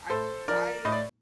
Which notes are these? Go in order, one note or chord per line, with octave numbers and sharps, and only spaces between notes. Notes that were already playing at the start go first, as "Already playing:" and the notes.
A2 A4 C5
F3 A#4 D5
A2 D#5
D5